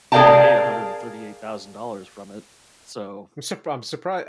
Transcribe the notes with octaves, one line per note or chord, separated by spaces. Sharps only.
G#4 A#4 D5 F5 G5 A5